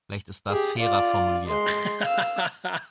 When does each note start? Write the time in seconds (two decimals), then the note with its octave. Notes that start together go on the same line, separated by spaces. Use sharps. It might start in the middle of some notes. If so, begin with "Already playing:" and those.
0.49 G4 G#4
0.79 F4 D5
1.48 G#3 C6
2.04 F5 E6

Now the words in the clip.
Vielleicht ist das fairer formuliert.